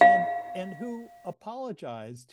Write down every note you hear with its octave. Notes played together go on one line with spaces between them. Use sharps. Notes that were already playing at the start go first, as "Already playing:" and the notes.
F5